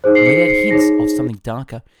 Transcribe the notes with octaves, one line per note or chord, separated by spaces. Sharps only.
D#4 G#4 C5
C7
C#7
C7
D#4 G#4 C#5 A#6